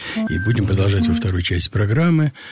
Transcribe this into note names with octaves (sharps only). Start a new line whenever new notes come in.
A3
G6
A2
A#3